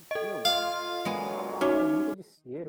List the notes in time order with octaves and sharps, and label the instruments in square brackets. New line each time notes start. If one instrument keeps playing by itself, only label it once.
[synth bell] A4 D#5
[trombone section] F4 [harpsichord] F5
[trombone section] A#2 D3 F#3 [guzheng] G#3 B3 G#4
[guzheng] C#4 [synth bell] D#4 F#4